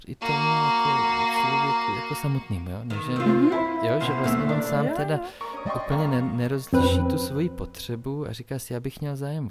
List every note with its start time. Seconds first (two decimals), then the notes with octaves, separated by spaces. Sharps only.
0.21 A#3 F#4
2.90 D#3
3.16 C4 F4
3.52 E4
4.00 B2 C4 C#4
4.24 D#2 A3
4.49 D4
5.41 A#4 C#6
5.53 C#4 D#6
5.66 D5 D#5 G5 C6 C#6
5.92 F2 A#3 F5 A#5 C#6
6.73 F2 C4 B4